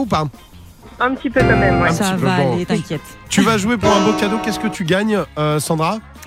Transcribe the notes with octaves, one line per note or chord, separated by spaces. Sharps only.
C2 F2 A#2 G4 F5
F#3 A3 D#4 G4 D#5 B5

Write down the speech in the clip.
ou pas? Un petit peu quand même, ouais. Un Ça petit peu, va bon. aller, t'inquiète. Tu vas jouer pour un beau cadeau. Qu'est-ce que tu gagnes, euh, Sandra?